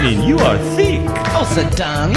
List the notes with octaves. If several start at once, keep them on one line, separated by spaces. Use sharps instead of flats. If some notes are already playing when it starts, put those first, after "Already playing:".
Already playing: A3
D#3
E4
A2
E4